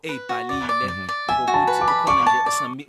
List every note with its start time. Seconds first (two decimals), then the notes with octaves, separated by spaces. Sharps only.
0.09 B4
0.29 F#4
0.49 D5
0.69 D5
0.88 D5
1.09 D5
1.28 E5 G#5
1.48 F#4
1.54 A5
1.67 B4
1.81 D6
1.88 B5
2.07 D5 C#6
2.27 A5
2.46 D5